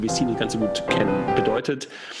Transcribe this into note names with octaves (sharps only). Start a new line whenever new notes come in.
E2 C3 F3 F4
G4
D5
E2 C3 F3 C5
B4
G4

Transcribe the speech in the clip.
VC nicht ganz so gut kennen. Bedeutet,